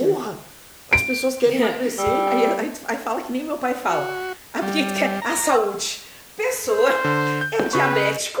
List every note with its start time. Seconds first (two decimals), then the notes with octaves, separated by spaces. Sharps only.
0.93 D7
1.98 G3 G5 E6
3.88 F#4
4.62 G3
5.22 A#5
6.71 C5
7.05 D3
7.41 G6
7.73 C#3 B4 C#6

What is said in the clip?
né? Porra! As pessoas querem emagrecer. Aí, aí, aí fala que nem meu pai fala. Ah, porque tu quer a saúde. Pessoa é diabético.